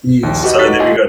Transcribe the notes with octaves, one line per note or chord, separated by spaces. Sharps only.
A#1 D#2
F#4 G4 B4 D#5
D#4 F#4 A6 B6
F4 G4 A4 D#5 G#5